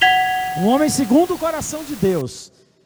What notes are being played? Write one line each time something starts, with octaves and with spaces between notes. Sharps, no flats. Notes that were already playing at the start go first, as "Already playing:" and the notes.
F#5 G#6 B6 F7 G7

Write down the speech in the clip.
Um homem segundo o coração de Deus,